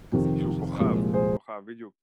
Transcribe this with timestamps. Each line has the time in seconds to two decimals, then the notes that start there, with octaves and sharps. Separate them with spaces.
0.12 F2 C3 D#3
0.80 C2 A#2 F3 G#3
1.14 G#4 C5